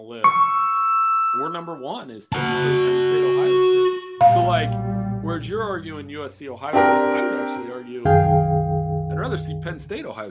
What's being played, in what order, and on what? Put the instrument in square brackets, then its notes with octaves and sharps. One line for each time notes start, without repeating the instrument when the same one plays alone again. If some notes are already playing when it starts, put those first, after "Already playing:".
[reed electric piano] C#6 [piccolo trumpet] E6
[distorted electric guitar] F#4 A5
[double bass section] B1 A#2 G3 [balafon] F5
[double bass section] G2
[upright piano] C4 D4 G4 A#4
[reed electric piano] C2 F#2 D#3 G#4 F5 G5